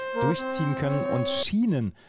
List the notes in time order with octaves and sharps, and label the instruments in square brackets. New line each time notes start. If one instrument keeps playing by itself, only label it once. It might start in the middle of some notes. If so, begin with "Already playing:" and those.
Already playing: [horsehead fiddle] C5
[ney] A#3
C4
[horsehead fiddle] C#5